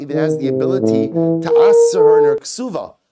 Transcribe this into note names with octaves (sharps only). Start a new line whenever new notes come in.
D#3
C3
A2
E3
A#4
A4